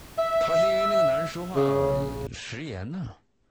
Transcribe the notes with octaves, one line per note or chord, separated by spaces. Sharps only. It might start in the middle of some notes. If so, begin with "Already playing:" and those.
E5
C#3